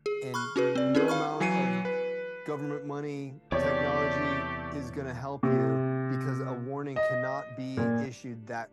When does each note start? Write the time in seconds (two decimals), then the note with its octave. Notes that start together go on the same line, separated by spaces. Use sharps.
0.06 G#4
0.34 B5 C#6 F6 F#6
0.56 C#4 F#4 G#4 B4
0.75 C4 D5
0.95 C#4 E4 G#4 B4
1.08 F5 B5 C#6 F6
1.40 E3 F#3 G#5 C7 C#7 D#7
1.85 B4
3.52 E2 C3 A3 G4 C#5 D5
5.43 C3
6.96 D#5
7.77 A#2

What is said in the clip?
And no amount of government money, technology is going to help you because a warning cannot be issued that